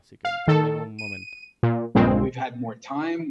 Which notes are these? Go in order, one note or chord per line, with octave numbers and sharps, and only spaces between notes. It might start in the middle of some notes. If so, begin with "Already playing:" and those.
F5
D#3 A4
D#7
A#2
A#1 G2 A#2 C#3 G#3 C4